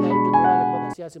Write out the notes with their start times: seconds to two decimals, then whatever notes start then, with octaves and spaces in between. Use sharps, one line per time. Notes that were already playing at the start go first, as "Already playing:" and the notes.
Already playing: B2 G#3 D4 C#6
0.10 B5
0.33 G#5
0.44 F#5